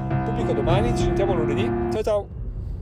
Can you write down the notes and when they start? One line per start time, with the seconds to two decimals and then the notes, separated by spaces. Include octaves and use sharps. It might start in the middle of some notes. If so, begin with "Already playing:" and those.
Already playing: C2
0.10 C2
0.40 A#2
0.70 C2
0.99 A#2
1.28 A#2
1.58 A#2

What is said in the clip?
Pubblico domani, ci sentiamo lunedì. Ciao ciao.